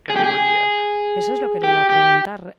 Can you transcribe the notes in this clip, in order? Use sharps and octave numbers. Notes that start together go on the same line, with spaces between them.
G#4
G4
G#4
G4
G4